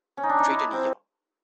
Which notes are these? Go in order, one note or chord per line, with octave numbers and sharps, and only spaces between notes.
C#4
D#4
D4
D#4
E4
C4